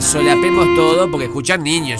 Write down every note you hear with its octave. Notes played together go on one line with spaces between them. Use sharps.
F4